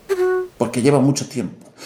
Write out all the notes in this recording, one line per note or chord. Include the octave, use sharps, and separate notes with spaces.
G4
F#4